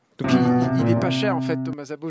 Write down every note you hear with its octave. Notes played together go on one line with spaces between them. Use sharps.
C3
B2
B2
C3
A#2
C3